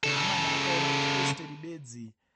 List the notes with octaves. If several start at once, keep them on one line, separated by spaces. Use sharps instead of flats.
C#3 A4